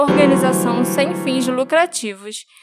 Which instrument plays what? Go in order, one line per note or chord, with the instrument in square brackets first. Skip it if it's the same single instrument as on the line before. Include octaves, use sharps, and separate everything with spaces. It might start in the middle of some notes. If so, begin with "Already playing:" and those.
[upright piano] D3 E3 F#3 G3 A3 C4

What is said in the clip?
organização sem fins lucrativos